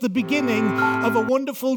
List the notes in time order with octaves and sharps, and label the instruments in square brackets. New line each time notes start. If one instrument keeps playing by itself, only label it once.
[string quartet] A2 C3
[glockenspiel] A5 F6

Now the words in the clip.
the beginning of a wonderful